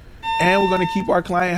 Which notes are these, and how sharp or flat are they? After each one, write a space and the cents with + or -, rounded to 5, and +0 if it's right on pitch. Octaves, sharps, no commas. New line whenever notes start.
A5 +45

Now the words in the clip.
And we're gonna keep our client